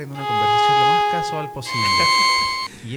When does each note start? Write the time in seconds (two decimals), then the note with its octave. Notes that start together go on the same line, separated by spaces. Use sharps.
0.21 G#4
1.70 C6 C#7